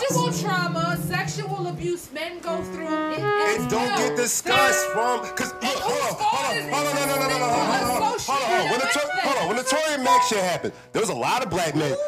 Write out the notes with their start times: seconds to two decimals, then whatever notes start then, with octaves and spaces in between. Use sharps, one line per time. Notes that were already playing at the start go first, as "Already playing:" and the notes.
0.10 D3 D#3 F3
2.47 F#3
2.86 D#4
3.20 G#4
3.56 B3
3.95 D3
4.50 F#4 D5
6.54 D3
7.53 F#3 C#4 D#4
8.50 F#4
8.65 A5
8.80 F5
9.09 F#5
9.23 D4
9.36 A5
9.48 F#5
9.66 C5
10.03 B2 B4 F5 G5
11.24 C4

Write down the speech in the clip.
Sexual trauma, sexual abuse, men go through it as It don't well. get discussed from because look, hold on, hold on, hold on, no, no, no, no, no, hold on, hold on, hold on, hold on. When the Tor- hold on, when the Tory Meg shit happened, there was a lot of black men.